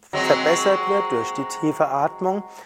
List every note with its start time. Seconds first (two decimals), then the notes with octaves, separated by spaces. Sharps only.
0.13 F#3 G#3 C4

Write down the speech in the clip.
verbessert wird durch die tiefe Atmung,